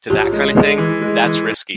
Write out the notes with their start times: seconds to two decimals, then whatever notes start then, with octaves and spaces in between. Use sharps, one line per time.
0.10 A1 F4 G4
0.32 G#3
0.55 G#3
0.78 E3
1.01 G#3
1.23 E3